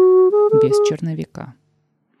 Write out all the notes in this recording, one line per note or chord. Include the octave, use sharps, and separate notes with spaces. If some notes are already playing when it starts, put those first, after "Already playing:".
Already playing: F#4
G#4
A4
G#4